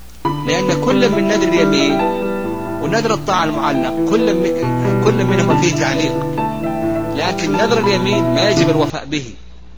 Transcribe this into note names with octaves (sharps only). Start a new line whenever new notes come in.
D3 B5
B3
D3
G3
E4
E4
G3
G3 E5
G5
B3 A5
G3
A2
A2
D3
D3
A3
E4
E3 G5
E3
B3
E3
B2
G3
B2
G3
D3 A5
E4
B3
D3
A3 A5
E3 E5
G5
A2
E5
E3
G3 G5
G3
A5
B2
B5
B2
E4
E4
D3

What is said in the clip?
لأن كل من نذر اليمين ونذر الطاعة المعلق كل من كل منهما فيه تعليق. لكن نذر اليمين ما يجب الوفاء به.